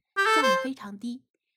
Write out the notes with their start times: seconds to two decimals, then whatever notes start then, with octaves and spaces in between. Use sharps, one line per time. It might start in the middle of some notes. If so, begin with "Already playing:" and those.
0.17 G4
0.26 A4
0.43 C5